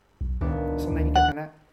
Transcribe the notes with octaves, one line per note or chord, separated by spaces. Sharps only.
B1
D#1 C#2 B3 D4
D2
F#5